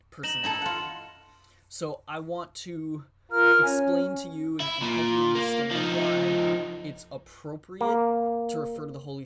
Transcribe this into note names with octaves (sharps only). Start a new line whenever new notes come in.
D#4 A#6 E7 F#7
D#4 E4 A4
F4 F#5
F4 A#4 F6
C#4 G#5
E4
A#2
A#3
F3 D#4
A#3